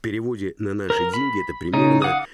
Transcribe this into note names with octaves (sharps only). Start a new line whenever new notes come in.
A#4
B5
C#3 D#4
F5 F#5 D6 D#6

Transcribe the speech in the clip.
переводе на наши деньги это примерно